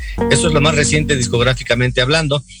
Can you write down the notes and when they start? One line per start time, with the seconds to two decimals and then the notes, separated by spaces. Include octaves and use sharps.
0.18 F#2 A#3